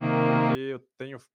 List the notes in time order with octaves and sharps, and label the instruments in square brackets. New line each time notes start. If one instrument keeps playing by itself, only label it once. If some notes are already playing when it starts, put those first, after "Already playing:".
Already playing: [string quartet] C3 D#3 A#3